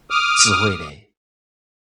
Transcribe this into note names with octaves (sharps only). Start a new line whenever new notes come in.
D6 D#6 F6